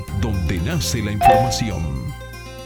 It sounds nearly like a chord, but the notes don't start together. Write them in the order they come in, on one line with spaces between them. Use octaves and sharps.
F5 G5 C5